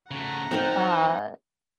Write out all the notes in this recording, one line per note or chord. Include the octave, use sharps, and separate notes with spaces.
C#3 A3 F#5 A#5
F3 C4 D#4 A#4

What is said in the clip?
啊、呃，